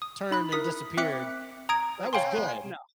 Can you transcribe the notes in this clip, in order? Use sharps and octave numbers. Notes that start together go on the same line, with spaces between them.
D#6
D#4 B5 F#6
E4 A#4 D#6 B6
C4 E5 D6 F#6 B6 C#7
A#5 D#6 G#6 D7
C#5 F5 G5 G#5 C6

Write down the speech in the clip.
turned and disappeared. That like, was "Ah, good. no,